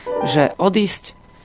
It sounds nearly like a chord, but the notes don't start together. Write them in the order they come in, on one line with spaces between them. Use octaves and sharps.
B4 D5 A#4 G5